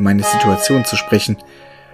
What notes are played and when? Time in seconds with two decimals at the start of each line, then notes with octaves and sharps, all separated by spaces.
0.23 G#4 D#5
0.61 D#5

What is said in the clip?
meine Situation zu sprechen.